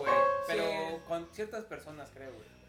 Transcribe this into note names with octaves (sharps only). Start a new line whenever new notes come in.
C5 C#5 C#6